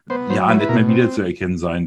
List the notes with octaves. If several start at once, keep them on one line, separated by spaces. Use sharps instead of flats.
B3 C5
F#3 C5
E4 B4
B4
B2 A#4
C4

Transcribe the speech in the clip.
ja nicht mehr wiederzuerkennen sein.